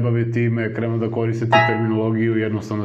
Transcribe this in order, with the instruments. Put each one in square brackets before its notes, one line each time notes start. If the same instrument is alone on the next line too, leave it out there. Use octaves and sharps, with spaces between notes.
[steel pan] E5 G#5 A#5